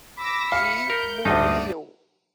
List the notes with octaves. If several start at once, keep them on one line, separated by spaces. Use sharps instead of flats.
B5 D6 E6 A#6
E5 F5 C#7
A#4 G6
D2 G2 D#4 D5 D#6